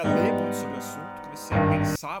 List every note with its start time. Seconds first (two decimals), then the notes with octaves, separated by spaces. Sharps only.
0.04 G#2 G3 B3 D#4
1.51 G#1 G2 D#3